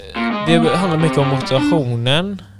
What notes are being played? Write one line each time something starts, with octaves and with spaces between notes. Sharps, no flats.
A#2
G#3
A#3
G3
D#3
C3
C3
G3
D4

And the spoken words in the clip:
Det handlar mycket om motivationen